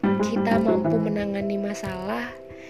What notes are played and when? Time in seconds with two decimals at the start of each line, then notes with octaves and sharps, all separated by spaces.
0.03 G3
0.19 G#3
0.36 G3
0.51 G3
0.68 F#3
0.84 E3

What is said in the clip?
kita mampu menangani masalah,